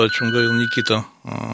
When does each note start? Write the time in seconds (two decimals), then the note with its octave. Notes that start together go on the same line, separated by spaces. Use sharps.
0.09 F#6
0.19 G6
0.29 F#7
0.38 F#6